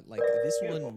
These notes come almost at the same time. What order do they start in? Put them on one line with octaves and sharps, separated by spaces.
A#4 D5 E5